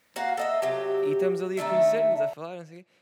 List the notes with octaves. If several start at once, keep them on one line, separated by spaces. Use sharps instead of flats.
A#3 F#4 F5 F#5
A4 D#5 E5
C3 F#3 G4
D#3 A3 D4 E5